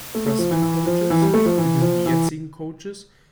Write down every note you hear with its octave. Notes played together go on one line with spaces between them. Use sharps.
A3
A3
F3
E3
E3
F3
E3
G3
A3
F3
E3
F3
E3